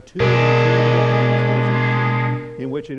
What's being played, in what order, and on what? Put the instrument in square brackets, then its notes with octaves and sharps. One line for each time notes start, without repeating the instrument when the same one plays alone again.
[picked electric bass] B2 [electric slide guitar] G#3 D4 [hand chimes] A#4